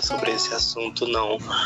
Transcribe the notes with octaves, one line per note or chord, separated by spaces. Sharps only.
C#4
A3
F#4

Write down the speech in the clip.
sobre esse assunto, não.